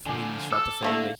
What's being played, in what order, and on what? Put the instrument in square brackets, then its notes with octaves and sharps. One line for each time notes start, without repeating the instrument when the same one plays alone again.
[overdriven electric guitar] D3 F3 [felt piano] G#5 D6
[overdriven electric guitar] A4 [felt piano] D6 E6
[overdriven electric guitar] D3 [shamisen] G3 A3 E4 [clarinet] A#3